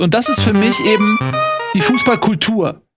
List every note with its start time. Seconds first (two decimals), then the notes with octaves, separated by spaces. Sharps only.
0.26 D#5
0.38 G2
0.55 G3
0.72 C6
0.86 B4
1.00 D6
1.21 C3
1.33 D#5
1.59 A#4
1.80 G#4
1.94 C#6